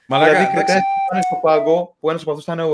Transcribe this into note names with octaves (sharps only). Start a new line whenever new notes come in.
G5
G5
F#5
E5